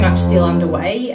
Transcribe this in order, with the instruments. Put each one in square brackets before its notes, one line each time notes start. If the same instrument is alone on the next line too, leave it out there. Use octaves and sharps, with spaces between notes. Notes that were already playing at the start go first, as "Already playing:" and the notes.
Already playing: [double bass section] F2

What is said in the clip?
much still underway